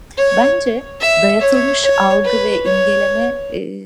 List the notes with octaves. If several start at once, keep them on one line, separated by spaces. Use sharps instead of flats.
C#5
E5
C#5
C#5
B4
C#5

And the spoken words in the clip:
Bence dayatılmış algı ve imgeleme e,